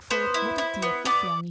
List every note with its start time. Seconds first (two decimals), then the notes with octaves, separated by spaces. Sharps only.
0.11 B3 C5
0.34 E4
0.58 E4
0.82 B3
1.05 B3 D5